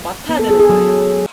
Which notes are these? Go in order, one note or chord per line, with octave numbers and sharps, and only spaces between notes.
B3
A4
G#4
G#4
F#3